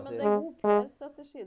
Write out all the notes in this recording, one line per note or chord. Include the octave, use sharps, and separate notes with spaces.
G#3
G#3